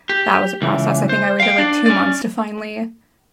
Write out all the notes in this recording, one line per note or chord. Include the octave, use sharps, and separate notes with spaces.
G4
C#2 E3
C5
F5 G5
D4 D5
C#4 D5